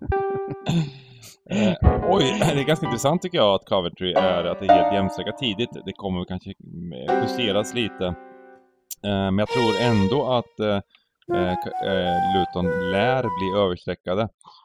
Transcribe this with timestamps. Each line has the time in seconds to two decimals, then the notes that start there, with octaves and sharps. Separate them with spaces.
0.12 G4
1.84 F3 G#3 A#3 B3 C#4 F#4
1.98 D2 G#2 G#3
2.18 B3 E4
2.40 D#2 G#2 D#3
2.56 G4
2.85 G1 C#2 D4 G4 B5
4.16 G3 C#5 E5 F#5
4.69 D4 D#4 D#5 F5 F#5
7.08 G3 C4 F#4 G4
9.48 A#4
11.29 F4
11.48 G#5
11.72 F#5
11.86 B4
12.05 G5
12.62 B4
13.24 B5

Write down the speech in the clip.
Eh, oj, det är ganska intressant tycker jag att Coventry är att det är helt jämnstreckat tidigt. Det kommer kanske eh, justeras lite. Eh, men jag tror ändå att eh, eh, Luton lär bli överstreckade.